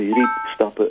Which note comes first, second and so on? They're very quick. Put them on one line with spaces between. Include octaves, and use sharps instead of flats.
A5 C#7 G6 E6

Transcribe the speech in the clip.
hierdie stappe